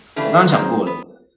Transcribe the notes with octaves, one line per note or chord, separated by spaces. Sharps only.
C#3 E3 A3 D4 G4
F#3 A#3 D#4 G#4 C5
B3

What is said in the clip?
我刚刚讲过了，